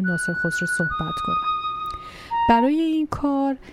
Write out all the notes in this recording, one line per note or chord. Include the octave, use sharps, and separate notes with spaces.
F#6
D#6
A#5